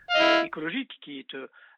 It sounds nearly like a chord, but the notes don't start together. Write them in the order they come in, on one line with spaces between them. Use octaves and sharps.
F5 D#5 E4